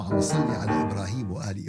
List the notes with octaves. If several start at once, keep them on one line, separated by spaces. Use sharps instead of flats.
F1 D#3 G3
D#2 D#3
F1
D#2 D#3